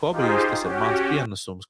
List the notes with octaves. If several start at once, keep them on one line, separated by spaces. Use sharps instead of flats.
D#4 F4 G4 G#4 C5
C#4 F#4 G4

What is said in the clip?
hobijs, tas ir mans pienesums